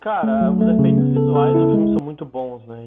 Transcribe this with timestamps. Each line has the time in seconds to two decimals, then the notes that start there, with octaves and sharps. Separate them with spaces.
0.23 A3
0.41 F#3
0.61 A3
0.79 C#3
0.98 B3
1.16 A4
1.35 A4
1.55 E4
1.73 G#3